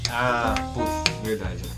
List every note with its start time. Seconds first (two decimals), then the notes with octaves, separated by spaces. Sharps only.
0.44 C4
0.78 D#4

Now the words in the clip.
Ah, putz, verdade.